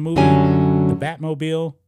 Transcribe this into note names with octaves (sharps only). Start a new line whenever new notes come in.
F#2 D3 F#3 G3 C#4 G#5